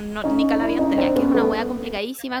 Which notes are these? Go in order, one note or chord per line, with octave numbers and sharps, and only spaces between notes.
C#4 D#4
D4 E4
C#4 D#4
C4 D4
B3 C#4
A3 B3